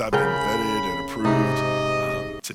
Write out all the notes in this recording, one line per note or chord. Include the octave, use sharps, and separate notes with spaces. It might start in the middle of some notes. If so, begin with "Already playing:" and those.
C#3 A#4 G5 B5
G#2 C3 D#4 D#5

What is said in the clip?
I've been vetted and approved um, to